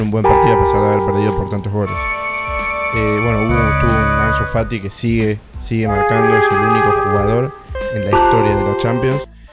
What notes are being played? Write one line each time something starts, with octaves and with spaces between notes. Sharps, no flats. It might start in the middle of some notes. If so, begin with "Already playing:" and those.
G4 A#4 G5 G#5 A#5 B5
A3 D5 C#7 D7
C#2 B4 C#5 D#5
G#4 F5
G4
C5
F4 G4 A5 A#5 F#6